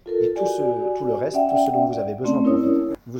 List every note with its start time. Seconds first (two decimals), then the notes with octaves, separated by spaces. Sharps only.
0.06 F4 A4 A#4
0.36 F#4 G4 D5 G#5
1.34 C#4 D5 E5 F#5 G5
1.93 D5
2.24 A3 C4 C#4 D5
2.44 C#4 E4 A#4 C#5 D#6